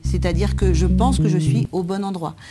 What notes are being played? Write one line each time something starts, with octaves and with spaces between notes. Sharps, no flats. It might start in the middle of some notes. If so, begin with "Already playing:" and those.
C2
C2
C2
F#3
D#3
C3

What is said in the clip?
C'est-à-dire que je pense que je suis au bon endroit.